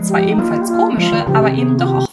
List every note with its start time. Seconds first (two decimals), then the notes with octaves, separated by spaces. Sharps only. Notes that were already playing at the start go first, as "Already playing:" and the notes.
Already playing: F3 G#3
0.09 G4
0.31 D#4
0.38 G3 A#3 F4
0.61 G4
0.67 F4
0.97 F3 G#3 F4
1.12 D#3 G3
1.27 C#3 F3 G4
1.41 C3 D#3
1.56 G#4
1.79 F4
1.85 G4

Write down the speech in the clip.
zwar ebenfalls komische, aber eben doch auch